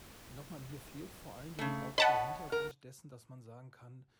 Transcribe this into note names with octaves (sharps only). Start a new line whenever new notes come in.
C#3 A3
C#5 D#5 F#5 A5 B5
A#4